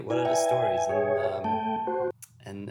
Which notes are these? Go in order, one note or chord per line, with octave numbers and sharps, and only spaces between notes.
E4 B4 D5 G#5
B4 E5 G5
G#4 C#5
A3 G5 A5
F#4 C5